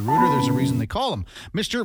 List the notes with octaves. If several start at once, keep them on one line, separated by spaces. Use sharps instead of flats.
A5
B3 B5
C#3
F#2